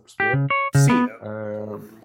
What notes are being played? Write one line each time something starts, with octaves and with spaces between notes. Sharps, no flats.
G4
C#3
C#5
C#3
B3